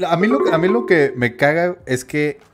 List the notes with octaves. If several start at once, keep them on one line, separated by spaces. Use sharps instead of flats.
A4
G#4
F#4
E4
F#4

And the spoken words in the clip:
A mí, lo, que- a mí lo que me caga es que